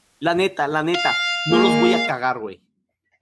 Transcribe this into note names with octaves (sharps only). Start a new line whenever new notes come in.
F5
G#3 A#3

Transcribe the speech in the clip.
La neta, la neta, no los voy a cagar, güey.